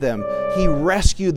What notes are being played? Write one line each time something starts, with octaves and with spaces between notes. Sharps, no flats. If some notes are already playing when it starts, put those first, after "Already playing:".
C2 C3 G#3 C#5 D5